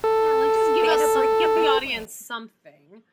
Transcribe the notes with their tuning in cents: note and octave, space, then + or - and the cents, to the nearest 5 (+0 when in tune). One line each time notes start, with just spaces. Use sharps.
A4 +5